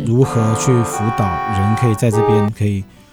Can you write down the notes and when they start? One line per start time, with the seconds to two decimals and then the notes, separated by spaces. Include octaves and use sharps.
0.22 E2 D3 F3
0.93 C#3 F#4 G5
2.13 D#4 G4 G#4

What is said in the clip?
如何去辅导人可以在这边可以